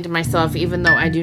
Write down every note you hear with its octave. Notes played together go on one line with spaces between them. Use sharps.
E1 A#2 D3
A6
F1 F3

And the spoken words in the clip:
to myself, even though I do